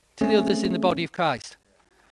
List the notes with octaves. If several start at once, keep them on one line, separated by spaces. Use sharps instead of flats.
A3 C4 C#4 G#4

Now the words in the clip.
to the others in the body of Christ.